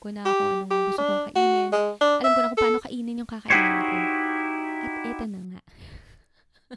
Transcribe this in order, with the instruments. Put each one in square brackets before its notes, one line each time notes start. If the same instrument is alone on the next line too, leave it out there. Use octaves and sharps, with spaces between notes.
[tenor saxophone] G4
G4
D4
F#4
G#3
D4
E5
A4
[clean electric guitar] D#4 E4 F#4 G4 C5 C#5